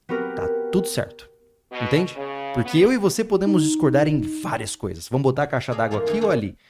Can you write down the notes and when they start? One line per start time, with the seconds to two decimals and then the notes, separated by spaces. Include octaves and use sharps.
0.09 B3 C4 F#4 G4 A#4
1.71 B2
2.15 C#3
2.64 B3
3.47 D#4
5.41 F#4
5.72 G#4 A4 D5 D#5 F5
5.91 E2 G#2 F3 A#3 F5 A5
6.06 D3 E3 F3 F#4 G#4 F5
6.21 A#2 E3 G#3 D#4 F#5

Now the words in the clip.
tá tudo certo. Entende? Porque eu e você podemos discordar em várias coisas. Vamos botar a caixa d'água aqui ou ali.